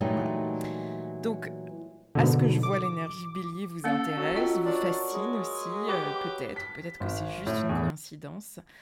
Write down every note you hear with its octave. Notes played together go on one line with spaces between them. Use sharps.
A#2 E3 F#3 G3 A3 D#4
G#2 B2 D3
D6
A#3 C#4 A4 F5
F#3
F4 D#5 G5
D4 A#4 C#5
G#3
G4 B4
B6
G#1
A2
E2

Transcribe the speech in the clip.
Voilà. Donc, à ce que je vois l'énergie bélier vous intéresse, vous fascine aussi, euh, peut-être, ou peut-être que c'est juste une coïncidence.